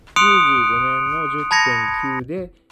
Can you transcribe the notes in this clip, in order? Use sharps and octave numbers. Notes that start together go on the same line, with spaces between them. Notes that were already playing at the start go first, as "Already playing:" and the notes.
C6 D#6 F#6 C#7 D7 F7
A5 B5 G#6 A#6 C#7